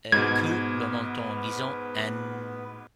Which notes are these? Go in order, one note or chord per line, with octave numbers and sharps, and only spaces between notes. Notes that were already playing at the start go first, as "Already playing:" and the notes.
G#2 B2 B3 B4 G#6